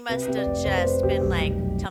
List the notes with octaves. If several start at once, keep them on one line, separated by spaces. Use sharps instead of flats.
C3 B4
C3
D5
F1
F1 C5
C5
C3 B4
F1 G4
B1 G4
G3
B1